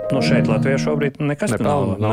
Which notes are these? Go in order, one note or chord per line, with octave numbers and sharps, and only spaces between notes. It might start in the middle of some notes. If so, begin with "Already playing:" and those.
Already playing: C5 D#5
D#3 A#3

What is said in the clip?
Nu, šeit Latvijā šobrīd nekas Nepelna, nav.